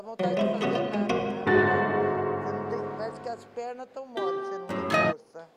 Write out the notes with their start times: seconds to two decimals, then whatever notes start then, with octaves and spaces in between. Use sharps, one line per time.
0.20 F3 F#3
0.37 G#3 E4 C5
0.61 C#3 B3 F#4 G#4 A4
0.75 F4
0.94 G#3
1.10 A#3 C4 F#4 C5 F5 G#5
1.46 G1 G#2 G#3 F#4 A6
4.17 G4
4.69 F#2 A2
4.90 A#2 F3 D#5